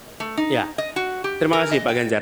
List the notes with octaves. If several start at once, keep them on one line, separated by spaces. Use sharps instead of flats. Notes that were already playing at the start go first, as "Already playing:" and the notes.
A3
D#4
D#5
F#4
G4
A#4
D#5
G5